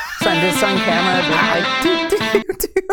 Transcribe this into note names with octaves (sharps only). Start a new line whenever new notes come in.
E4
D4
C4
A3
A3
C4
C4
D4
D4
A3
G3
C4
E4
A3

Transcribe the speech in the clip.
So I'm just on camera, being like, do do do,